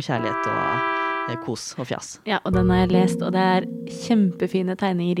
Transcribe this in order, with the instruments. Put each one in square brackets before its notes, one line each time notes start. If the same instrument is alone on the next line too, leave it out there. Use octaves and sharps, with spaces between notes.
[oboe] E4 [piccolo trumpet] G4
[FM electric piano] G1 C#2 A2 A#4 D6
E3 F3 A#3 C4 A#4 C5